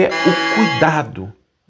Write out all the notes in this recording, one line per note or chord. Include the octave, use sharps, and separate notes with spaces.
E3 C#4 C7